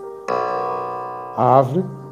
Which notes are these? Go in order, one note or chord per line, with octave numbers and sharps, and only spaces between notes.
B1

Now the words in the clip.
A árvore